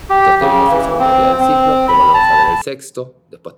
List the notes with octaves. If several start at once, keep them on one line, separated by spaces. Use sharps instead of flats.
G4
C#3
E3
C4
C4
B5
A5